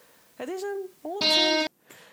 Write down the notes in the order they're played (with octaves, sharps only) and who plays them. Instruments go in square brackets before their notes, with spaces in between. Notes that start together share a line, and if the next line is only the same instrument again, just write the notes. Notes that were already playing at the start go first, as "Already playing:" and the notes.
[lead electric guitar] D#4